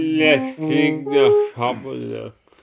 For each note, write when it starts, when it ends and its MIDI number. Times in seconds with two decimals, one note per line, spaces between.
0.19 0.47 60
0.59 0.96 51
1.06 1.41 68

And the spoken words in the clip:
Das klingt nach Schabberle.